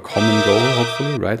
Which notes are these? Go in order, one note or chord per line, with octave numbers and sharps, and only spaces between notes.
A#4 E5 D6 D#6 G6